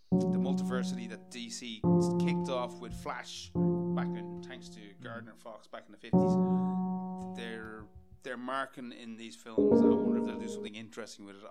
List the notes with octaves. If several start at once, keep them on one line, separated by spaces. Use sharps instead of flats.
F#3
F3
F3
F#3
G#3
A#3
G#3